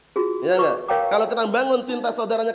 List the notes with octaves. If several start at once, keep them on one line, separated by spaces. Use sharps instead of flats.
F4 F#4 G#4
B4 C#6 D6
A#4 C#5 F5 G5 A#5 D6
D#4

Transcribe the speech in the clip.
Ya enggak? Kalau kita bangun cinta saudaranya